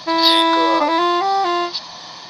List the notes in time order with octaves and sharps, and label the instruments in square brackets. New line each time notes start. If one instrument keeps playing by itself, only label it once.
[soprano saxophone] E4
D4
E4
F4
G4
F4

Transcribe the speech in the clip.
这个，